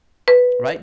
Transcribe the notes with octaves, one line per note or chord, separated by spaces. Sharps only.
B4